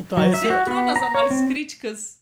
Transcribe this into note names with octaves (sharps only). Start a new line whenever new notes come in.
F#3
E5
F#4
B3
A#5
C#5
C4